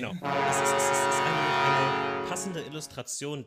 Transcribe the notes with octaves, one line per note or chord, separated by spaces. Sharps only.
F#2 A2 C#3